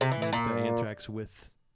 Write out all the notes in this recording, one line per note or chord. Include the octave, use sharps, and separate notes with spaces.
C3
E3
E3
A#2